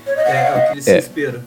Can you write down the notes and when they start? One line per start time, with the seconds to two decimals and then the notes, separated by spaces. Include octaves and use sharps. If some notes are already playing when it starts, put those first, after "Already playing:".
0.07 C#5
0.17 D#5
0.25 F#5
0.35 F5
0.44 F#5
0.54 D#5